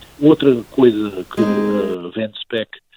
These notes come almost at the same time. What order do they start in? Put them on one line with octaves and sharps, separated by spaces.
G#3 D#4 C4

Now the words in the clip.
Outra coisa que uh, Venspec,